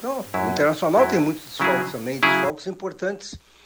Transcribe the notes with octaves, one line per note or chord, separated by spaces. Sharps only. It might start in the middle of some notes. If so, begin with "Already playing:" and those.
F#2 F#3 E4
F#2 F#3 E4
C#3 F#3 E4 G#4
C#3 F#3 E4 G#4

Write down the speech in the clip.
Não, o Internacional tem muitos desfalques também, desfalques importantes.